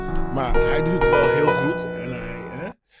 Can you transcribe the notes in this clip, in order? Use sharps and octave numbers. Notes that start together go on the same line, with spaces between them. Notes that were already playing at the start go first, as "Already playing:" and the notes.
Already playing: F#1 F#4
E2
B2 A#4
B2 A#4
B4
A#4
A#1 B4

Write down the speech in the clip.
Ja. Maar hij doet het wel heel goed en hij, hè?